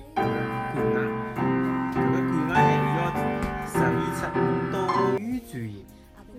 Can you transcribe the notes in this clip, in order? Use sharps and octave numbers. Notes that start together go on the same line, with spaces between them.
C2 B2 A3 G5
C2 B2 A3
C2 C3 F3 C4
C2 C3 F3 C4
D2 D3 G3 B3 A5
D2 D3 G3 B3
E2 C3 F3 B3
E2 C3 F3 B3
C6
C3 G3 B3 B5